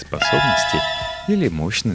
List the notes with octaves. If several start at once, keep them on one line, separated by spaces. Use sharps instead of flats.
E5 F5 G#5 B5 A6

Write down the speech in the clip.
способности или мощный